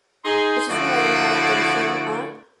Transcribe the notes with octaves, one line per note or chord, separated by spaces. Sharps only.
D#4 G#4 C6
A2 D3 F3 A3 F#4 D5